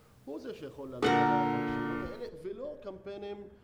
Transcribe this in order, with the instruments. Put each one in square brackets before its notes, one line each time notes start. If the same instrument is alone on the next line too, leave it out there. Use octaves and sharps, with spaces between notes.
[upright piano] A#2 D3 [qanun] A#4 F#5 A5